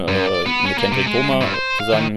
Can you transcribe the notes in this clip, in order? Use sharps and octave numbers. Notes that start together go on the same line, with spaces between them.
F#2
D5
B3
C#4
A#3
C3
G#3
G2
C5
F5
D#3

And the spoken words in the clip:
äh, mit Hendrik Thoma zusammen